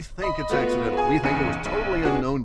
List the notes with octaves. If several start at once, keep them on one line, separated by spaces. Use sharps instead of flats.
D#5 B5
A3 B3 F4 F#4 B4
G#4 G#5
B1 E2 C#3 G#5 C#7
B1
B3 D4 F#4 G#4